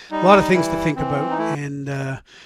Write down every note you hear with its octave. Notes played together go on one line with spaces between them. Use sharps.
G3 D#4
E3 E4
E3 C4
D#4
A3 E4